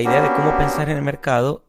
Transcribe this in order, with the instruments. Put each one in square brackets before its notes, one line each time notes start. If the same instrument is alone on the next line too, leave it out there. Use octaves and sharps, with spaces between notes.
[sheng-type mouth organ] A#3 B3 C#4 D4 F#4 G4